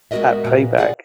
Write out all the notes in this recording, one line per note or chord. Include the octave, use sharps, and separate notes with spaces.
G#3 B3 F#4 A#4 D#5 E5
A#2 B3
F4 F#4 G#4 D5 F#5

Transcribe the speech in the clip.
at payback.